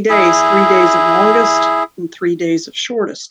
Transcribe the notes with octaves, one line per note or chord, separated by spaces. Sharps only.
E4 G#4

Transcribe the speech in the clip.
days, three days of longest and three days of shortest,